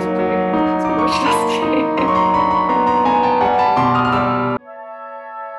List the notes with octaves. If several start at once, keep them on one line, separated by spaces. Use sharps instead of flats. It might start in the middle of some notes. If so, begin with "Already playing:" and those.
Already playing: F#3 A#3 D#4
F#3
D#4
D#4 D6
C#6
C6
A#3 A5 B5
D#4
F#3 A#5 C6
C#6
A#5 C6
D4 B5 C#6
B5 C#6
B3 A#5 C6
A#5 C6
B3 G#5 A#5
G5 A5
G3 F#5 G#5
A5 B5
B2 C6 D6
D#6 F6
F6
G3 D6 E6